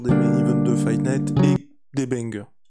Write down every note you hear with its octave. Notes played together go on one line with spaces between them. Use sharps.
D3 G3 A#3 D4
C#3 F#3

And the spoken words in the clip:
des main events de Fight Night et des bangers.